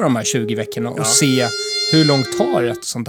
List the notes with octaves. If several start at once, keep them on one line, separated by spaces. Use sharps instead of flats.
G#4
F5
F4 G4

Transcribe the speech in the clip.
de här 20 veckorna och Ja. se hur långt tar ett sånt